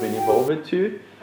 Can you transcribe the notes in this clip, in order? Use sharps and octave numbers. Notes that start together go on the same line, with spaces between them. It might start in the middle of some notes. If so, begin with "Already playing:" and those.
Already playing: F#4
G5
G4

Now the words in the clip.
been involved too.